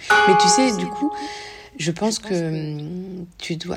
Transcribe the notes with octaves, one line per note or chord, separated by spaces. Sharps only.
G#4 C#6 D6 F#6